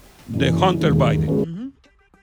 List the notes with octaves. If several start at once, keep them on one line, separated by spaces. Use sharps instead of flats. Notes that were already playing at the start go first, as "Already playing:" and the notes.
F#1 F#2 E3
E1 D#2 D#3 G#3
C#3 G#3 C#4 F#4 B4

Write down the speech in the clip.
de Hunter Biden,